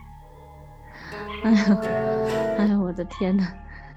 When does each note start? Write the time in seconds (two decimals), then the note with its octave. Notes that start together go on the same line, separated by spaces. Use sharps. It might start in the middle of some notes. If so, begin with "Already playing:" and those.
1.12 G#3
1.43 A3
1.82 C3 F#3 A4
2.29 E4 A#4 B4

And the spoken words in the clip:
哎呀，哎呀，我的天哪！